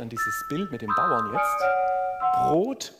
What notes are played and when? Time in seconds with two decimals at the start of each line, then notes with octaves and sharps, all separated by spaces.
0.17 E6 A6
0.88 B5 C6 D#6 E6 G6
1.34 D5 G#5 D#6 F6 C#7 D7
1.60 C#5 F#5 F6 D7
2.20 F#5 C6 E6